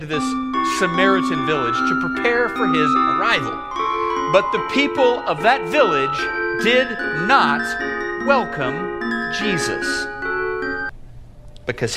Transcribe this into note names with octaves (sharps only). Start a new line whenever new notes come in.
C4 D6
E4 G4 C#6
C4 C#6
D6
E4 G4 D6
E6
C4 F6
E4 G4
C4 D#6
E6
D#6
E4 G4 D6
C#4 D6
C6
F4 A4 C#6
B5
C#4 C6
F4 A4 B5
C#4 A#5
F4 A4
C#4 E6
F4 A4 G6
A#3 G#6
A6
C#4 F4 G#4 F#6
F#6
A#3 G6
A6
C#4 F4 G#4 A#6
A#6
A#3 A#6
C#4 F4 G#4
A#3 A6
G#6
A6
C#4 F4 G#4 G#6
C#4 F#6
F#4 A4 F#6
C#4 G6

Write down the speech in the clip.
to this Samaritan village to prepare for his arrival. But the people of that village did not welcome Jesus because